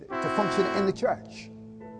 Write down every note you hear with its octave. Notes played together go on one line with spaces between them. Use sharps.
C4 E4 F#4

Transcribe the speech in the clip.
to function in the church.